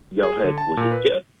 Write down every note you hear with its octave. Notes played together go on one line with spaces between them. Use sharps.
G#4
D3
A5
A#2
B4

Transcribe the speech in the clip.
Y'all had. Was it Jeff?